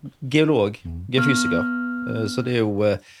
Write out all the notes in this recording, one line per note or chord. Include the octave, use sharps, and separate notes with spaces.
B3 F6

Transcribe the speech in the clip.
geolog, geofysiker. Eh, Så det er jo eh,